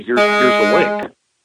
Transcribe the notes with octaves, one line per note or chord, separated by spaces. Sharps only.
G#3